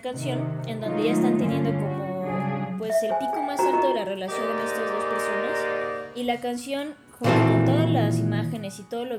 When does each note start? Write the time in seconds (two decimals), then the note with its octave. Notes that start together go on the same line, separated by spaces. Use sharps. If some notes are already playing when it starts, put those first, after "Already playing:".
0.13 C3 D#3
0.81 D#3 F#3 G#3 A3 D#4 F4
1.42 G2 D3 C#4 F4
1.83 F#4
2.18 C#3 F#3 G3 D4 G#4
2.90 E5
3.09 G#4 C5 G#5
3.33 G#4 G5
3.59 D#4 F4 F#4 A#4 C5 A#5
3.73 F4 G4 A#4 D#5 A#5
4.29 G#2 A#3 G4 D5 D#5
7.24 A#2 D#3 E3 C4 F#4 A4